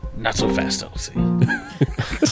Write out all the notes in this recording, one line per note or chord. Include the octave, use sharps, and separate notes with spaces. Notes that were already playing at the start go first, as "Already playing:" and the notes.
G3 C4 G4 A#4
A#2 F3 A#3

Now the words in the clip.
Not so fast, Elxie.